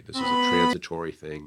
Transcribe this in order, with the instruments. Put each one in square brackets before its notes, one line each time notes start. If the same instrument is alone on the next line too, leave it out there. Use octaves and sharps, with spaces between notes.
[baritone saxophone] C4
[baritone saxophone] B3 [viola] B5